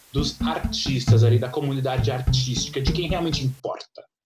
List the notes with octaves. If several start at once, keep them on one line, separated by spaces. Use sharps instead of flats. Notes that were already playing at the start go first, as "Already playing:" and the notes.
A#3
A#3
A3
G3
A2
A2
C3
D3
D#3
D3
D3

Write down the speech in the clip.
dos artistas ali, da comunidade artística, de quem realmente importa.